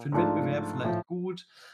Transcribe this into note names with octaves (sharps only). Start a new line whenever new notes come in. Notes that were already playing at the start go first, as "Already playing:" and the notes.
G#2 F3 A3 D4 F4
A2 F3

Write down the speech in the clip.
für einen Wettbewerb vielleicht gut,